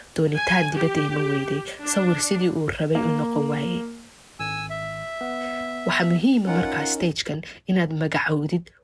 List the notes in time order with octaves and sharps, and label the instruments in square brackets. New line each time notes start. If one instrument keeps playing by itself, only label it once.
[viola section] G#5
G4
D4
[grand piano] A#3
[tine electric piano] G#1 [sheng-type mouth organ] G#5 E6
[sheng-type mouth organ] E5
[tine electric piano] B3
[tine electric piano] C#4 D#4 A#4 [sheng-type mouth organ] F4 F#5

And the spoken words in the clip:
doonitaan dibadda iman weyday sawir sidii uu rabay u noqon waayey. Waxaa muhiima markaa stagekan inaad magacowdid